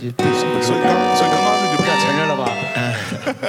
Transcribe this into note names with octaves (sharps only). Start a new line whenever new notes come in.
B3 C4 D#4 F#4
F#2 A#3 D5 F#5
G3 A5 A#5
E5 F5